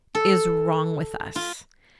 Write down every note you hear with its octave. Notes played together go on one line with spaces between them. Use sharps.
A4
F4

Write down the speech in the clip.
is wrong with us.